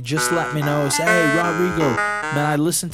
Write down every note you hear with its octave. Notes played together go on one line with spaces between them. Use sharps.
B2
D#2
D4
A3
G#2
E2
G#3
D#3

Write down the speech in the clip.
just let me know, say, "Hey, Rodrigo, man, I listened